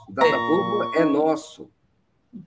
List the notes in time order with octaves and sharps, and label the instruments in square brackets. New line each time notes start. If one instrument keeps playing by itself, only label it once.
[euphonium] A#2 [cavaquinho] A#5 [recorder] C#6
[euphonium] C#4 [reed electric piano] D#4